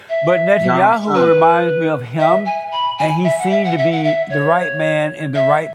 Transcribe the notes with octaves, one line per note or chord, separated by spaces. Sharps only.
E5
B4
E5
G#5
B5
G#5
E5
F#5
E5
F#5
E5
F#5
E5
C#5
E5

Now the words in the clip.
But Netanyahu Trump. reminds me of him, and he seemed to be the right man in the right